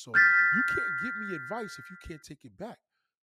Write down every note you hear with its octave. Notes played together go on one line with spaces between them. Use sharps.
F6 G6 A6 B6